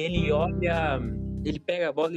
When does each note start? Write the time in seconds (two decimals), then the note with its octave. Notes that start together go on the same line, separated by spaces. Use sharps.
0.16 C2 G2 E3 G3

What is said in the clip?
ele olha, ele pega a bola,